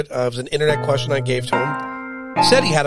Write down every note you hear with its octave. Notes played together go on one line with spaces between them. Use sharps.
B2 A4
C4 A#4 C5 A#5
B2 F3 D#4 G#5 A5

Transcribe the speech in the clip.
it. Uh, it was an internet question I gave to him. Said he had